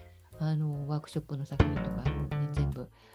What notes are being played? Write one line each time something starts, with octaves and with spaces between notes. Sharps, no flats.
E2 A3 D4
A1 F#3
C#2 D3 D#3
D3
C#2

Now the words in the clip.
あのワークショップの作品とかをね全部